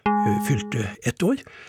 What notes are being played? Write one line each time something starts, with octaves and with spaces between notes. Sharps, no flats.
G#3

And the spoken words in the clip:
fylte ett år,